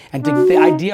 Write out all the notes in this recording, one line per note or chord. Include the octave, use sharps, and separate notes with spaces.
D4
F#4
D#4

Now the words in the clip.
And to, the idea